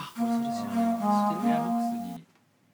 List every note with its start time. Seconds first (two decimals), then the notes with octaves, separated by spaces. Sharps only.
0.17 A#3
0.72 A#3
0.99 G#3
1.40 A#3